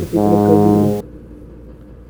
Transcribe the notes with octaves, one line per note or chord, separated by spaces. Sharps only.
G#2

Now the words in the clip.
Eu fui colocando.